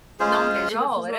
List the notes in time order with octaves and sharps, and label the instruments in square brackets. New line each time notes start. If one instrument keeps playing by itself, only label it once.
[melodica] G#3 C#4 F4 G#4 C5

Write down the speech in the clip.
Não Eu vejo já a hora.